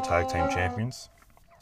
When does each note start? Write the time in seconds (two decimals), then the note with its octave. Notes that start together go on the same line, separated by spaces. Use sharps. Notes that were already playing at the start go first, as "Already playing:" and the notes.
Already playing: C4
0.38 C#4
0.48 C4
0.57 B3